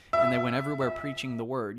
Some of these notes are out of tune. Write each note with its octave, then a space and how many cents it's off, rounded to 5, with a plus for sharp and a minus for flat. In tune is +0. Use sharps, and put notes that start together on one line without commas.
E5 +20
E5 -20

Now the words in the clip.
and they went everywhere preaching the word.